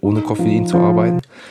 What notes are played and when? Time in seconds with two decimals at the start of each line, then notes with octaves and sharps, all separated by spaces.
0.05 D#4
0.39 F3
0.73 F3